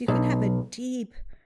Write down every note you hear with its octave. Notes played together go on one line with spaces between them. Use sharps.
B1